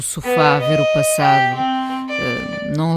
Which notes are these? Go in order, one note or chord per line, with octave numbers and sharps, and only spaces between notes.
B3
D#5
G4
C4
D5